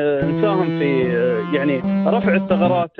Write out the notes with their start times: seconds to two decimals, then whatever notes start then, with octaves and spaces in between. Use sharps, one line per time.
0.22 E3
1.03 F3
1.84 G3
2.24 G3
2.51 G3
2.65 C3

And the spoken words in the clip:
نساهم في يعني رفع الثغرات